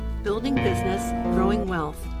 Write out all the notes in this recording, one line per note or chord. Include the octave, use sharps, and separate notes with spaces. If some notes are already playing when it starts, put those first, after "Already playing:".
A#3
F#2 A#2
F3 A#3